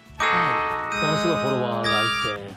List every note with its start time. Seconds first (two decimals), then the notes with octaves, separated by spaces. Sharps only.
0.20 D#4 F#4 G#4 A4 D6 E6
0.92 G#3 D#6 E6 G6 D#7
1.84 D6 D#6 F6 G#6 A#6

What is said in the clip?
はいものすごいフォロワーがいて。